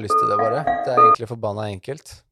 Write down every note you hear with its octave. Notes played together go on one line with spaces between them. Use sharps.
A4
F5
F5
A4